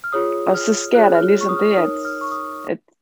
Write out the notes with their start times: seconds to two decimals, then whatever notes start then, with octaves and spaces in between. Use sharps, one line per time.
0.04 F6
0.12 F4 G#4 C#5 D#6
0.54 F6
0.94 F4 G#4 C#5 F#6
1.15 F6
1.41 C#6
1.49 D#6
1.56 F6
1.73 F6
1.77 D#4 A#4 C#5 D#6
2.05 F6
2.21 C#6
2.31 D#6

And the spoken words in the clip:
og så sker der ligesom det, at, at